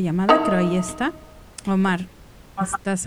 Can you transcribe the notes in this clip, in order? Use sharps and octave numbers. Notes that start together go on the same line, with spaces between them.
D#4 E4 A#4